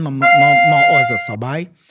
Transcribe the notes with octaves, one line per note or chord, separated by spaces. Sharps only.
F5